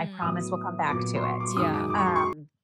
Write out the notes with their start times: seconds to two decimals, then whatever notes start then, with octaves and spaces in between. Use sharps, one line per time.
0.21 A2 F#3 B3 D#6
0.89 A#2 F#3 B3 D6
1.16 C6
1.23 C#6
1.40 D6
1.56 F#2 D#3 G#3 D#6
1.74 D6
1.90 D6
1.98 C#6
2.06 C6
2.16 C#6